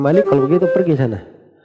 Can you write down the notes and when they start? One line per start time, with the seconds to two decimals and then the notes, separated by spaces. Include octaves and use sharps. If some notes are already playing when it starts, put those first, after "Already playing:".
0.13 C#5
0.25 G4
0.37 G4
0.49 G4
0.61 C5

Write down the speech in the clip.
Malik, kalau begitu pergi sana.